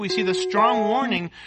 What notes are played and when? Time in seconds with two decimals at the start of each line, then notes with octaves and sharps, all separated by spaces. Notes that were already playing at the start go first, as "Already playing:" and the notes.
0.10 F#4
0.55 A4 E5 G#5
1.02 B3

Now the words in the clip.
we see the strong warning